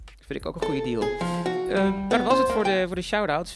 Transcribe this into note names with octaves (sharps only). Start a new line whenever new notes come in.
A4
G#4
F3
F#4
G3
B3
C5
A#3
G5